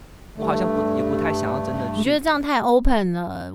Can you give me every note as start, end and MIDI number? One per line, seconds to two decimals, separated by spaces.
0.37 2.02 43
0.37 2.02 57